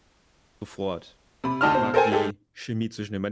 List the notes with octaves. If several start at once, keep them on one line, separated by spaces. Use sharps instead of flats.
C3 B5
D2 D#4 D5 A5 C6 F6
B2 C5
A4 A#4 C5 G5 G#5
G#3 G4 A4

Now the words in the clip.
sofort. Ich mag die Chemie zwischen den beiden.